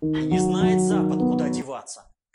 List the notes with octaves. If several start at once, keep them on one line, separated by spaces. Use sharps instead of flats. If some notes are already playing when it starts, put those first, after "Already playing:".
D#3
F#3
F#3
D#3
B3